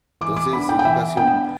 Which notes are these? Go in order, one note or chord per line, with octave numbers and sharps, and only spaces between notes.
E3 D6
D6
B3 D4 B5
G5
G5
E3 E5
B3 D4 G5